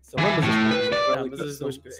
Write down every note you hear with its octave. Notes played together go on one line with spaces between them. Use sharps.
E3
A2
B4
D5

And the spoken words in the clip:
São ambas as coisas. Não, que as são, duas coisas.